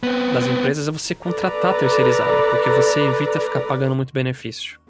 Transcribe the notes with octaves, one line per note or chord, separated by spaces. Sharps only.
B3 C4
A4 B4 D5 A#5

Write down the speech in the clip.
das empresas é você contratar terceirizado, porque você evita ficar pagando muito benefício.